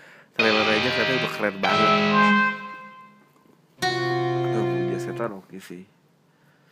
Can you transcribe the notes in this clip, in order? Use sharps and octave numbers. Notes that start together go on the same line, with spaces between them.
G4 D#5
G#3 E5 G5
C5
C3 F4 F#4